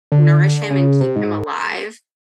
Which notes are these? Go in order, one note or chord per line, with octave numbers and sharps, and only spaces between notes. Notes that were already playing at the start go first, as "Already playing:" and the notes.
D3
C#3
C3
G#2